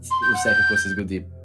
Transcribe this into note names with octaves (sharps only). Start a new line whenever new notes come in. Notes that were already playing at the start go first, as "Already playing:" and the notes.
C6
G6
F#5
G6